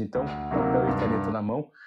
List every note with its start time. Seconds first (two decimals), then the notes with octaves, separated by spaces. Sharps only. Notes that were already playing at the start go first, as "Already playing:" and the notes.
0.15 D2
0.51 C3 F#3 A#3 D#4
0.87 G2